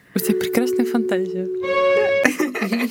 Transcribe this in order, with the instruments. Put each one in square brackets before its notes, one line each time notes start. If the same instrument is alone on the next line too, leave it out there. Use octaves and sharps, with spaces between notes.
[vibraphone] F#4 A4
[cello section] C#5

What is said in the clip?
У тебя прекрасная фантазия. Да.